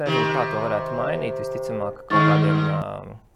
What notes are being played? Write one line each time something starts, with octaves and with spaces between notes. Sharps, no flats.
C3 D#3
G#2 D#3 C#6 A6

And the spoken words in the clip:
nezinu, kā to varētu mainīt. Visticamāk, kaut kādiem uh,